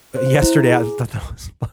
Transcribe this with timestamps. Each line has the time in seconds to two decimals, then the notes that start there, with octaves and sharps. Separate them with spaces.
0.17 C5
0.42 E4
0.68 G#4